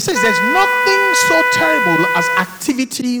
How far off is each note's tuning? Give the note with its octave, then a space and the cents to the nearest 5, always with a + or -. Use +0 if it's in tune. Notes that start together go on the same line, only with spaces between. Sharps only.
B4 +5